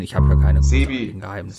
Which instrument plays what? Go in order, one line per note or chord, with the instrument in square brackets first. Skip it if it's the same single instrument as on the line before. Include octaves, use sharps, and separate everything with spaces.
[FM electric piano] C#2